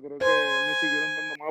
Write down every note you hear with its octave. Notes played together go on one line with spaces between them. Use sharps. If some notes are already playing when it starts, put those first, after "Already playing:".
C5 G#5